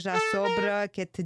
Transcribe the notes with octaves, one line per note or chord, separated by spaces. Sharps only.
A4
A#4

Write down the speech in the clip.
ja s'obre aquest